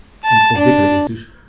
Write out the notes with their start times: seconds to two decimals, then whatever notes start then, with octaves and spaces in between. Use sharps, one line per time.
0.24 A5
0.58 D4